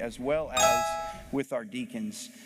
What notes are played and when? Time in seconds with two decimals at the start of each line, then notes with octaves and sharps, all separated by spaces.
0.57 D#6
0.60 G#5
0.62 E5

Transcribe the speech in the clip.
as well as with our deacons.